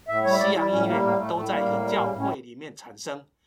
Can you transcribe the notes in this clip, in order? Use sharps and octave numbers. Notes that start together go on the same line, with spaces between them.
A2 E5
G3 C#5
E5
G3 D5
G3 E4
A2 C#4
G3 A#3
A2 A#3
A2 A3
A2 A3
G3 A#3
A2
G3
A2
A2
C#4